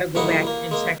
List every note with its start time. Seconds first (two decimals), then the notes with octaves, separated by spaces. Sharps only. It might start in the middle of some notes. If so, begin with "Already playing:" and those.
0.15 B1 A#2 E3 G3 D#4 F#5
0.47 A#3
0.71 G#3 A#3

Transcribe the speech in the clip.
to go back and check